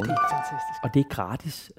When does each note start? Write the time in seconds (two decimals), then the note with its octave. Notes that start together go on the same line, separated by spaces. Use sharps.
0.02 F#6
0.09 F5
0.17 D6
0.24 F#5
0.31 A5